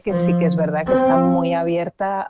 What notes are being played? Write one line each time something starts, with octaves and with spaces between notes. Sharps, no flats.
F3
C4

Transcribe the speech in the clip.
que sí que es verdad que está muy abierta